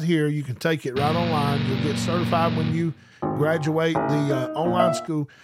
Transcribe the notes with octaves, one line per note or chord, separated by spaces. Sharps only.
F#2 A#2
G#1
A1
D#4
A#2
E5